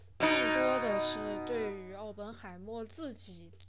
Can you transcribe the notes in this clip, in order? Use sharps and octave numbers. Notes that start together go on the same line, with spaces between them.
B2 D#4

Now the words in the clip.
更多的是对于奥本海默自己